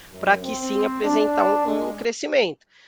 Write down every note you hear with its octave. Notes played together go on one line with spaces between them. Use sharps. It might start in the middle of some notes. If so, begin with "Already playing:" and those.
F#2
C4
D4
G#3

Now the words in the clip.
para que sim apresentar um, um crescimento.